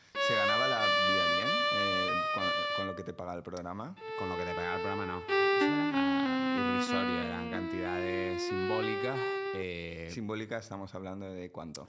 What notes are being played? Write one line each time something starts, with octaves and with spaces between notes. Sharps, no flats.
C#5
D5
D5
D5
D#5
D5
A4
G4
D4
C#4
C4
B3
B3
A#3
E4
F4
F#4
G4
G4